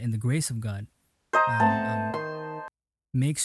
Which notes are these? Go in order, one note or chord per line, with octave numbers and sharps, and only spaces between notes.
C5 D#5 A#5
A3 B3 C4 A5
D#3 C6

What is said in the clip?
and the grace of God um, um, makes